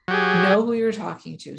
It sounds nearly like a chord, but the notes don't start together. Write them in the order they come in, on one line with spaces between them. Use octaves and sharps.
F#3 G4 G#4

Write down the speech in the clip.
Know who you're talking to.